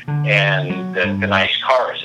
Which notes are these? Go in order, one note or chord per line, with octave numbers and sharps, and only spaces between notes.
D3
F#3
G2